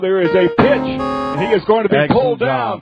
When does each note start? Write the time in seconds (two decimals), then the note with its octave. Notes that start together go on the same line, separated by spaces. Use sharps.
0.25 D#4 A#4
0.59 D2 F#3 C4 D#4
0.99 G#4 C#5
1.37 G3 D#4 G#5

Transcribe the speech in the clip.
There is a pitch, and he is going to be Excellent pulled job.